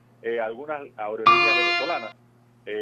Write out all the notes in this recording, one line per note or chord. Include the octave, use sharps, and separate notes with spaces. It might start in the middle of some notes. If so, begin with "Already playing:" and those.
F4 D6